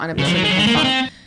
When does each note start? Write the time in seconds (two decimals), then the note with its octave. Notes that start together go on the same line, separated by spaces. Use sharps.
0.18 C#3
0.26 F3
0.34 F#3
0.43 G#3
0.50 F#3
0.58 G#3
0.67 A#3
0.75 D#4
0.84 C4